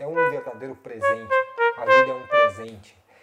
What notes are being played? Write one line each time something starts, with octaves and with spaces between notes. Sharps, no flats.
B4
C#5
C5
A#4
C5
D5